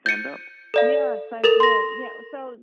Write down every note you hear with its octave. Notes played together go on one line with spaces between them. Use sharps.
G6 A6 C#7 D#7
A4 D5 F5
A4 A#4 A6 F7
C6 A#6